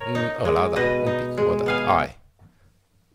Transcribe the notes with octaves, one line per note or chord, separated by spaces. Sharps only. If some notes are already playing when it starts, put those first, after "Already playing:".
Already playing: A#4 C#5
D#4
G#3
B2 B4 D#5
D#4
G#3
B3 F5 G#5